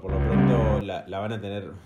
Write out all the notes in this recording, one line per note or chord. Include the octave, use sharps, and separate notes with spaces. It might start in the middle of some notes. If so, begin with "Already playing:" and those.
C#2
C#3 G3
C#2